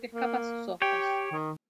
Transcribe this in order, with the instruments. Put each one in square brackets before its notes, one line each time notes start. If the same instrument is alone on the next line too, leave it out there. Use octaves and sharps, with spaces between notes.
[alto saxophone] A#3
[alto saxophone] G4 [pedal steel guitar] C#5 G5
[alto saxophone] D#3